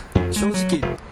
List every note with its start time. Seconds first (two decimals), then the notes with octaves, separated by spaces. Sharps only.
0.15 F2
0.36 G#3
0.54 F#3
0.82 F1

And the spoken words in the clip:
正直言っ